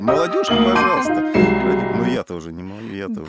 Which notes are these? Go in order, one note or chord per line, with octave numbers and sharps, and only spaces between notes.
G4 D#5 D#6 E6
D2 A#3 A#4 D#6 F#7
A5 C6 D6 G6 C7 D#7
D#4 F4
C2 F#3 G#3 C7 E7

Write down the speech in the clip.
Молодежь-то, пожалуйста. Ради... Но я-то уже не молодой, я-то уже.